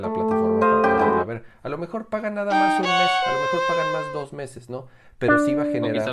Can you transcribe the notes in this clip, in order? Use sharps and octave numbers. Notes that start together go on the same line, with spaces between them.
A3
G4
C5 D#5 F5
F#2 G4 G5
G#3 E4 F#4
D#4 G5
C#5 F#5
C5
D4